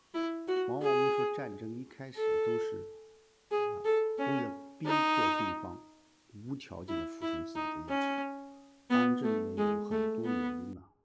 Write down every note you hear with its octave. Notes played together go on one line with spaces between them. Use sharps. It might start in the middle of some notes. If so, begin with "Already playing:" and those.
E4
F#4
G#4
A4
G#4
A4
C#4
D#4
E4
E4
D#4
C#4
B3
A3
G#3
A3
B3